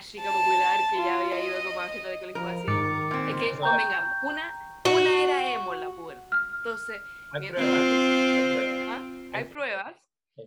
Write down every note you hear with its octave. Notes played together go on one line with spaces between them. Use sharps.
A5
F4
D#5
F3 A#4
G#2 D#3 D6 A6 C#7
A#2 C4
G5 A#5 C#6 G6
F#4
F6
C4 F4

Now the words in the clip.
chica popular que ya había ido como a fiesta de colegio así. Es que convengamos, una, una era emo en la puerta. Entonces, Hay mientras- pruebas, hay pruebas, ¿Ah? hay pruebas.